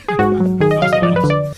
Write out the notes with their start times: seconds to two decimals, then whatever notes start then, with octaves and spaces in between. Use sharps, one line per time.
0.08 G#4
0.19 G#2 F#4
0.40 F#3
0.60 D#3 G#4
0.71 D#5
0.82 F#3 F5
0.93 D#5
1.02 F3 D5
1.16 B4
1.24 D3
1.30 D5